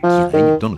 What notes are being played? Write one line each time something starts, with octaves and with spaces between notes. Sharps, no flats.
F3
D#3